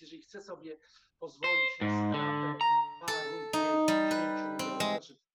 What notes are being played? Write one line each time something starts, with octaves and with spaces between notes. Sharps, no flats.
C5
G#2
D3
A#5
A4
D#4
G3
B4
C4
G#3